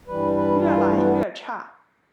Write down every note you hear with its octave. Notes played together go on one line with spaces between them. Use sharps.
G2 E3 G3 B4
B4
F4
A3
B3